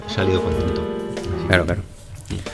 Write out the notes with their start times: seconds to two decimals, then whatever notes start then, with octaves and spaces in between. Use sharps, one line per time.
0.02 G#3
0.10 A3
0.19 G#3 A#3
0.37 G3 A3
0.56 F3 G3
1.22 F3
1.33 E3 F#3